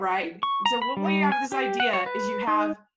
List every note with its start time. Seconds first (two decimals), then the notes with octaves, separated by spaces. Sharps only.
0.43 C#6
0.66 A#5
0.82 B5
0.97 G3
1.32 G#5
1.52 G4
1.80 F#5
1.93 C#5
2.06 B4
2.47 D#4